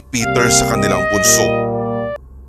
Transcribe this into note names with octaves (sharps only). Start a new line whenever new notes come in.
C3 G3 A#3 F5
D#5
A#2 G3 A#3
D5